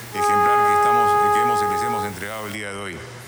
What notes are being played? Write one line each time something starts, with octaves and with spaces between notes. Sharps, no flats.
G#4